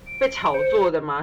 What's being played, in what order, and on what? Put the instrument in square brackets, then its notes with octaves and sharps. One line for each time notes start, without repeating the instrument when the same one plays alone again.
[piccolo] D7
[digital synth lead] C5 [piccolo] C#7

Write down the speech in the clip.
被炒作的吗？